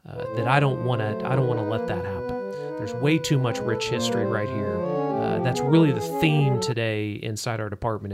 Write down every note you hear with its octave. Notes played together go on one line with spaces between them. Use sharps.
B4
A2 C5
C#4
G#3
F3
C3
A3
F#3
D#3
A#4
D3 B4
D#4
A#3
F3
B2
B2
B3
G3
D3
D#4
A#3
F3
B2
B2
C4
G#3
A#2 A4
A#2
A#3 C5
G3 B4
C3 C5
C3
G#3
F3
D3 C#5
C#4
A3 G4
F3
C3 G4
B3 G#4
G#3 A#4
F3 A4
E3 G#4
C#4 G#4
A#3 G4
G3 G#4
F#3 A4